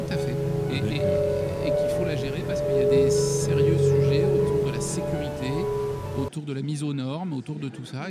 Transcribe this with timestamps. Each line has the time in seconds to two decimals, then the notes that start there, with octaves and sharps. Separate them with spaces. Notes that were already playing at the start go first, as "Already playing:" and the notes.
Already playing: E2 C#3 E3 G#3 C#4 C#5 E5
0.10 G#5
0.16 F#5
0.40 B1 A2 E3 G#5
0.66 F#5
0.90 G#1 F#2 D3 A3 C#4 D5
1.02 C#5
1.28 B4
1.40 E1 E2 D3 C#5
1.50 E5
1.56 D5
1.73 F#5
1.89 F#1 E2 B2 A3 C#4
2.39 B1 B2 A3 D4 D5
2.64 G#4
2.89 E2 C#3 E3 G#3 A4
3.15 B4
3.38 G#1 F#2 C#3 G#3 G#4
3.56 A4
3.72 G#4
3.89 E1 D2 C#3 F#3 A4
4.06 A4
4.22 G#5
4.38 E2 D3 A3 B5
4.64 D6
4.88 D2 D3 A3 D4 G#5
5.01 G#5
5.13 F#5
5.26 A5
5.38 C#2 B2 A3 B5
5.55 C#6
5.71 D6
5.87 F#1 F#2 D3 B5
6.05 A5